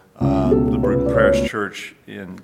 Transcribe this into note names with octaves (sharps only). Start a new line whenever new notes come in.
C#2
B2
A4
A3
B4
C#2
D5
C#2 C#5